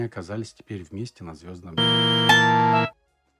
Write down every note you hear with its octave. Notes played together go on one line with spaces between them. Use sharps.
A#2 E3 A#3 G7
A5
E5